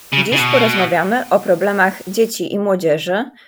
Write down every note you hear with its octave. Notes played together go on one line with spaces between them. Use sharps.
C#3
C#3
B2